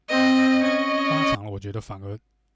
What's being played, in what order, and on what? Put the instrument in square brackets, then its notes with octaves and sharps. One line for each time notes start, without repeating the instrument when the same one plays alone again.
[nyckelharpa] C4 [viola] D#5
[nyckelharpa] C#4 [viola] D#5